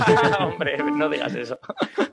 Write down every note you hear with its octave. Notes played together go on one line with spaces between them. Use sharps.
A4
D4